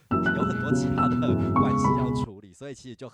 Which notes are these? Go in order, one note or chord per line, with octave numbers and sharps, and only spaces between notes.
F#1 F#2 E3 E6
F#6
E2 B2 G#3 E6
E2 C#3 F#3
E1 E2 B2 E6
G#1 F#2 E3 G#3
E2 C#3 G#3 C#6
C#2 B2 G#3 B5